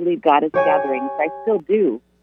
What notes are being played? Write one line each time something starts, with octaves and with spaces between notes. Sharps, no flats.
G4 C#5 G#5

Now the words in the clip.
lead goddess gatherings, and I still do